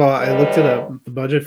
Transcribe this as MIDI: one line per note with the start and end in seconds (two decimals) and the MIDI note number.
0.17 0.85 42
0.17 0.85 45
0.17 0.85 55
0.17 0.85 71
0.17 0.85 73
0.17 0.85 75